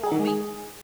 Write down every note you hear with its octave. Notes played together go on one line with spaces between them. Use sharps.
G#4
D#3
G#3
G#4